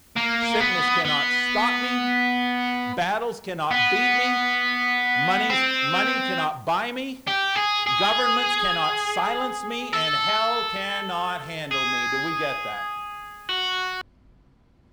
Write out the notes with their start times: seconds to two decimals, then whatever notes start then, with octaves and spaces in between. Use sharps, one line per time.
0.16 A#3
0.61 B3
1.05 B3
3.71 B3
5.50 C4
7.27 G4
7.56 G#4
7.87 G#4
9.93 A4
11.71 G#4
13.49 F#4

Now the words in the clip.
Sickness cannot stop me. Battles cannot beat me. Money's, money cannot buy me. Governments cannot silence me. And hell cannot handle me. Do we get that?